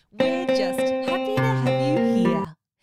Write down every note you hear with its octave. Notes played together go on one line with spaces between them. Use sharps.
C4
C4
C4
C4
C3
C4
A#3
G3